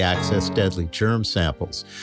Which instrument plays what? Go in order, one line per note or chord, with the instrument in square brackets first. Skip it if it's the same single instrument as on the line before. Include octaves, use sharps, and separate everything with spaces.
[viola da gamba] F#2 [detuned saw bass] C#3 [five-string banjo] A3 G#4 A#4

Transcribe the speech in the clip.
access deadly germ samples.